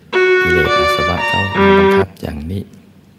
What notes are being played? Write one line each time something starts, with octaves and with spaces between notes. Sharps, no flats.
F#4
D5
A#5
G3